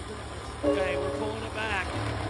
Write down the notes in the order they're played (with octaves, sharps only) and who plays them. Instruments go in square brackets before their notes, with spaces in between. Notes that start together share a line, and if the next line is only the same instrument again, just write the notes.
[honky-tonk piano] D4 G#4 C#5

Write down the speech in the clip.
Okay, we're pulling it back.